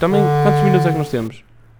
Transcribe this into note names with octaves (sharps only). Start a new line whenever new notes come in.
D3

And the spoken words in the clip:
também, quantos minutos é que nós temos?